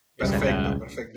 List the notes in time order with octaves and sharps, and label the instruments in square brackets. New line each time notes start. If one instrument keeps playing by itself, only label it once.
[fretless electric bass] E1 C#2 C#3 G3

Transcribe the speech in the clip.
Perfecto, perfecto.